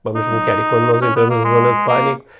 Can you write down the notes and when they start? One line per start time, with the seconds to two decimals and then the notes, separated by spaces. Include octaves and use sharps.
0.15 D#4
0.93 D#4
1.02 C#4
1.16 B3
1.30 A#3
1.44 G#3
1.88 A#3